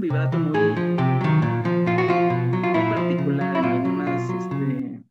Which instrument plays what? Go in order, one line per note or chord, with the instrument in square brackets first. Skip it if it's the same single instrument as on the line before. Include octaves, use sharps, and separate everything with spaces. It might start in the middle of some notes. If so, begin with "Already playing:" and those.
[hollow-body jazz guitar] C3
E3
A2 G#4
F3
C3 G4
D#3 F#3
A#2
F3
A#2 F4
F#4
F3 F4
B2
F#3
F4
A#2 E4
F3
C#3
F#3
E4
A#2 F4
F#3
B2 F4
F#3
C#3